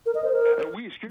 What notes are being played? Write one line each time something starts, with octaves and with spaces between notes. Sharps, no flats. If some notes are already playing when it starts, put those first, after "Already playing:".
A#4
D#5
C5
A#4